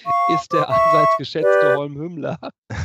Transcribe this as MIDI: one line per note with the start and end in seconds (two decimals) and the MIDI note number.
0.06 0.37 77
0.06 0.37 85
0.52 0.64 72
0.52 0.64 86
0.69 1.15 76
0.69 1.15 85
1.40 1.73 67
1.40 1.73 71
1.40 1.73 74